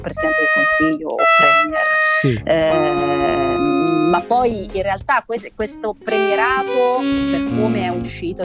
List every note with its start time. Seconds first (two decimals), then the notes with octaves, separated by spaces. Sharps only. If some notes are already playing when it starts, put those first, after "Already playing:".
0.19 D#5
1.19 E5
1.72 D#5
2.71 F4 D#6
6.09 G4
6.68 B4
6.98 C#4
7.48 A#2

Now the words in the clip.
Presidente del Consiglio o Premier. Sì. Eh, ma poi in realtà questo, questo premierato, per come è uscito